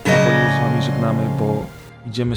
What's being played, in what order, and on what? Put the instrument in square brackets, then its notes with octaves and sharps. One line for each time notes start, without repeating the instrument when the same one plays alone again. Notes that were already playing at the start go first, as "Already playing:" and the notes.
[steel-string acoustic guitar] F2 C#3 F#3 G#4 D5 D#5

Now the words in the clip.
powoli już z wami żegnamy, bo idziemy